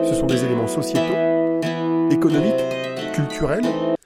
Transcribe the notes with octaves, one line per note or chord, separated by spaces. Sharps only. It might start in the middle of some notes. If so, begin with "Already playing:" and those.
Already playing: E3 A3 C4 D#4
F#3 B3 E4
E3 B3 E4 E5
E3 B3 E4
C3 F#3 C4
C5
D#5
E5
F#3 A3 D#4 F#5
B5
E3 A3 C4 D#4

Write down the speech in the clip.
Ce sont des éléments sociétaux, économiques, culturels,